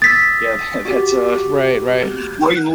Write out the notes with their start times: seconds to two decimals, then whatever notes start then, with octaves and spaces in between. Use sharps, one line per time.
0.02 D#6 E6 A6 B6
0.85 F#4 G4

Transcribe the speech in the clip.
yeah, that's uh, Right, right. Braden